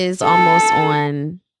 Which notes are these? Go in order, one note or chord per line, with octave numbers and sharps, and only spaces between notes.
A4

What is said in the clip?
is almost on